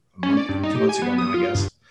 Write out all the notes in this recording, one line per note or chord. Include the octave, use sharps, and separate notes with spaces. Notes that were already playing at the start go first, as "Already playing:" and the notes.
C#4
D5
G2
D#4
G4
G#5
B3
D#6
F4
G2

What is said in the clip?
month, two months ago now, I guess.